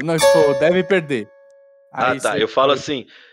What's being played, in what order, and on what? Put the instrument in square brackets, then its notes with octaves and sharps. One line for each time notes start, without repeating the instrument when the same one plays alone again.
[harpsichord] C#5 A5 C#6 D6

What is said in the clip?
Não, você falou, deve perder. Ah, Aí tá. você Eu falo foi- assim,